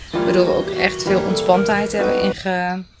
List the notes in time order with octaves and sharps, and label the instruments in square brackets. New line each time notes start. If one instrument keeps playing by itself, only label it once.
[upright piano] E3 G3 A#3 [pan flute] F4
[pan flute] F#4
G4
F#4
[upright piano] E3 G3 A#3 [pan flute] G4
[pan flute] A4
A#4
A#4
A#4
[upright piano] G3 B3 D#4 F#4 A4 [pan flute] B4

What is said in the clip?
Waardoor we ook echt veel ontspantheid hebben inge,